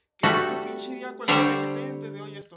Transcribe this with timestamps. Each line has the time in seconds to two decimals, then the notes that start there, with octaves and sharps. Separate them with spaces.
0.23 G3 A3 F#4 A4
1.28 D3 G3 C5 C#5